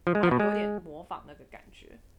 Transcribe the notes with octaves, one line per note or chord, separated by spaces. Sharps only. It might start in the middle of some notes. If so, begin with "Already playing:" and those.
F3
G#3
F3
B2
G#3